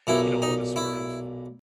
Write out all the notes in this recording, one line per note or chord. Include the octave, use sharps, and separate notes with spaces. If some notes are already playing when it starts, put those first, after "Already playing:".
B1 A#2 E4
D#4
E4